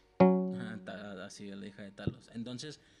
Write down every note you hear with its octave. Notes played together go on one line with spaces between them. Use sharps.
F#3 C#4